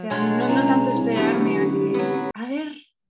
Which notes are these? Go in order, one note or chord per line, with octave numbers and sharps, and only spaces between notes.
B2 F#3 G#3 D4 F4 A4
C#2 A#5
C2
E1 F#2 D3 F#3 B3 G4
A1
F#3 B3 C4 B4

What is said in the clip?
O sea, no, no tanto esperarme a que, a ver,